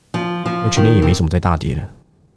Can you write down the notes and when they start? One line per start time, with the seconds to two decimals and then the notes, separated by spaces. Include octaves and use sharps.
0.14 F3
0.46 F3
0.77 D#3
1.02 C3